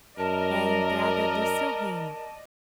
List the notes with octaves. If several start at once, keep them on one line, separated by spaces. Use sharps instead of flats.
F#2 A#4 D5 D#5 A5